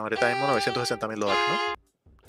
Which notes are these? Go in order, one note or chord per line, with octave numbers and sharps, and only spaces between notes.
G4
F4 G#4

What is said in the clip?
Ahorita mismo 960 mil dólares, ¿no?